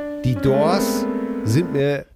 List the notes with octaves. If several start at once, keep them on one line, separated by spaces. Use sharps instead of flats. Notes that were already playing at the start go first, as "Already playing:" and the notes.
Already playing: D4
C#4
G#3
A3
A#3
B3
C4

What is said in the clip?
Die Doors sind mir